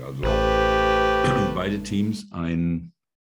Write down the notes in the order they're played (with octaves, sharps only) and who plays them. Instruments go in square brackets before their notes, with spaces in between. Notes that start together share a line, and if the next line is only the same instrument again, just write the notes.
[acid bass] A1 [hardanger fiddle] A3 B4 [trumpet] G4 [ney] C5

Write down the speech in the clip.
Also beide Teams ein